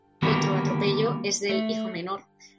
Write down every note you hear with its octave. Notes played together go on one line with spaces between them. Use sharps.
D3 D#3 G3 A#3 B3 F#4
A3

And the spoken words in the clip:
otro atropello es del hijo menor